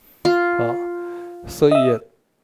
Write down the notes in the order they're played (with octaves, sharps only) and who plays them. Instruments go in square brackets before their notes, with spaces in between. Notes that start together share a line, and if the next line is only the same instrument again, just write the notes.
[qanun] F4
[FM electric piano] D#5 E5